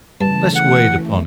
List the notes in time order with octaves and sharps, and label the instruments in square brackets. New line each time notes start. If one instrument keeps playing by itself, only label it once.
[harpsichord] G2 [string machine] C#3 E3 A3 [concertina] A5
[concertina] F#5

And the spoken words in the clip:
let's wait upon